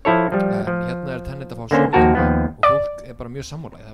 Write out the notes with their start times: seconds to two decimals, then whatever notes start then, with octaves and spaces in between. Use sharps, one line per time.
0.05 F3 E4 A4 C#5
0.32 F3 G3
0.67 F3
1.71 D3 A#3 C#4 C5
1.93 D#2 F3 A#3 F#4 A#4 A5
2.15 D#2 F3 B3
2.63 D5